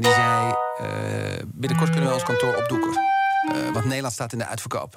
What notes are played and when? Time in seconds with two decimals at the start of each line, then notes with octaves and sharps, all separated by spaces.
0.04 B4 D#5 F#5 A#5
1.66 E3
2.07 F3
2.29 B4
2.54 D5
2.72 E4
2.96 G5
3.44 D#4
3.75 G#4